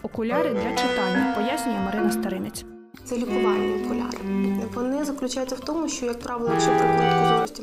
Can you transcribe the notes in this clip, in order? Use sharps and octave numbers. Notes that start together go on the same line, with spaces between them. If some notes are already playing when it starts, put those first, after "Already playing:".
B2 F#3 B4
A2
B3 F#5
A#3 C4
A3 F4
G#3 F#4
B3
G3
E3 G4 G#4
F#5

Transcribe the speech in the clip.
окуляри для читання, пояснює Марина Старинець. Це лікувальні окуляри. Вони заключаються в тому, що, як правило, якщо при короткозорості